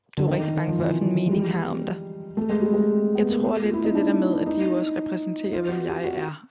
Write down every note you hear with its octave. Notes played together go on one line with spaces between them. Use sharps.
D3
D#3
F3
E3
G#3
G3
A3
G#3
G3
G#3
B3
A#3
A3
F4
E4
D#4
D4
D#4
F4
F#4
G4
F#4